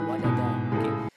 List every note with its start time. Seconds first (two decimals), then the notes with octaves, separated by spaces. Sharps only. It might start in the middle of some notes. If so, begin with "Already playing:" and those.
Already playing: A2 E3 G#3 D#4 G#4 B4
0.19 A2
0.24 G#2 B2
0.72 A2 C#3 G#3 D#4 A4